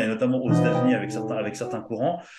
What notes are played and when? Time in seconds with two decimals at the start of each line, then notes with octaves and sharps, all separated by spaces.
0.48 B2 E3 F3 B3 D4 D#5
0.71 C3 D#4 G5
0.99 A2
1.61 F#4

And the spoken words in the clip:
et notamment aux États-Unis avec certains avec certains courants,